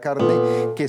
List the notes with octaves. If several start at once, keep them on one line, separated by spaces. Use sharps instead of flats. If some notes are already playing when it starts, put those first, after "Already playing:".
A#2 B3 A4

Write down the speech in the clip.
carne que